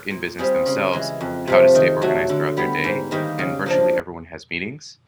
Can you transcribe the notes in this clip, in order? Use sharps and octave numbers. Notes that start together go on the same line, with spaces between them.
A#2
G3 C4 F4 G#4
C#3
E3 G#3
F2
C3 F3 A3
D#3
F#3 A3
D3
G3 B3
G#2
D#3 G3 A#3
C#3
F3 A#3 D4